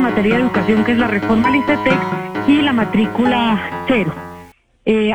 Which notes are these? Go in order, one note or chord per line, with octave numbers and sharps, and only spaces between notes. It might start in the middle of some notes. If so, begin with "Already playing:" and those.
Already playing: F#3 C#6
G#2
F#3
G#2
G#2
G#2
G#2
G#2 B5
G#2
F#3
F#3
G#2
G#2
F#3
G#2
G#3 G#5
F2
F2
F2
F2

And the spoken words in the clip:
materia de educación que es la reforma al ICETEX y la matrícula cero. Eh,